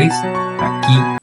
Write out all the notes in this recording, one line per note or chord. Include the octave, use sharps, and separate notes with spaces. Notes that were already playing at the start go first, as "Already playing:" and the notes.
Already playing: B2 F#5
A5
F#3
C#6
B2 B5
G#5
B2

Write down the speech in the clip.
es aquí